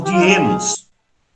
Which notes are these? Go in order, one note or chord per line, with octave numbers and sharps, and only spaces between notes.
G4
F4
D#4
G#4